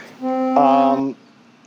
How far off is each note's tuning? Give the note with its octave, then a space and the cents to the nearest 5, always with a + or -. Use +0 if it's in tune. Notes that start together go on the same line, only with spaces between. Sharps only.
C4 -10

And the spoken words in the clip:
Um,